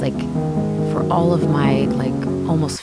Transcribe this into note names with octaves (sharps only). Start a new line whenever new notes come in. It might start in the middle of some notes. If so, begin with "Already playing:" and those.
Already playing: C#2
E2
D#3
G#2 G#3
D#3
F#2
F#2
E3 G#3
C#2 A3
D#2 B3
C#3
C#4
F#2 C#4
F#2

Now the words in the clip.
like, for all of my, like, almost